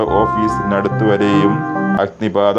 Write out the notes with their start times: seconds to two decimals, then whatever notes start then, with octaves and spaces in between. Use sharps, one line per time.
0.07 C2 F4
0.49 C2 G4
0.91 C3 G4
1.19 F4
1.33 D#3
1.46 G4
1.75 G3 G4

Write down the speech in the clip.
ഓഫീസിനടുത്ത് വരെയും അഗ്നിബാധ